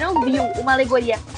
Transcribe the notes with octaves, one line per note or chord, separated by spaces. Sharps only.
A#5
B4
C#5
D5
F5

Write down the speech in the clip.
não viu uma alegoria